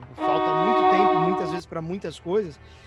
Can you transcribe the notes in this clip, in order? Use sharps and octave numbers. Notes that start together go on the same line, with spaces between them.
D#4 F#4